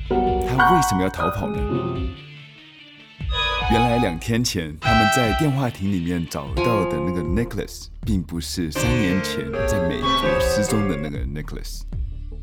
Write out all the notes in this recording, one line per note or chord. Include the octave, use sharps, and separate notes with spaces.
F#3 G3 B3 F#4 A#4 F#5
F#5 A#5 B5 C#6 F#6 G6
D5 D#6
G#3
F#2 C3 F3
A#4 B4 D5 D#6 G#6
F#5 G#5 D#6
E5 G5
F3 G#5
D3 D4 D#4 F#4 C5 D5
A3 A#4
A3 B3 G4 G#4 C#5
C3 A3 B4 C#6
E3 B3 G4 C5 C#5
G4 C5 C#5 F5